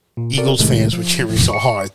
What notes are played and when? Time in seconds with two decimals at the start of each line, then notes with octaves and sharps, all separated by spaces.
0.17 A#2
0.37 C4 F#4 A4 A#4 D5
0.59 C2 A2 C3 D#3 G#3 A3
0.93 F3
1.29 A2 F3
1.49 C#6 C#7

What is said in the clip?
Eagles fans were cheering so hard.